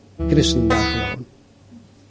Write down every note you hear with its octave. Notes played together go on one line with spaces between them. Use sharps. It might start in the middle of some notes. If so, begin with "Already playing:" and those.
D2 E3 F3
B3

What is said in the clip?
christenen daar gewoon.